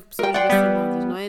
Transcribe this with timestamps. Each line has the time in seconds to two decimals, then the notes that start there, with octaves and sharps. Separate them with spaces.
0.19 A#4 G5
0.34 D5 F#5 G5 C6
0.50 G3 B3